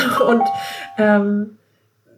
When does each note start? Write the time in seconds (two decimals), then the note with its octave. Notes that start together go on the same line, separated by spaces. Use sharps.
0.06 D#6
0.17 C#6
0.29 F5
0.40 G5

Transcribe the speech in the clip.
Und ähm,